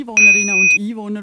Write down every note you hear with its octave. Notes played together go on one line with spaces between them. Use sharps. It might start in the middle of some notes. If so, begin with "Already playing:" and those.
D#7